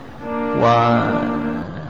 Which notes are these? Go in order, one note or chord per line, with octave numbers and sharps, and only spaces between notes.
A#3 D4